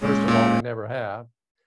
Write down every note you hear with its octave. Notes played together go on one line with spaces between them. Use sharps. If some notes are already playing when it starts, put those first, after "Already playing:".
Already playing: A#2 G#3 C#4
A#2